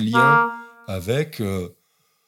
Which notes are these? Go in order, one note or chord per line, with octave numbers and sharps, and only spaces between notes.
A#3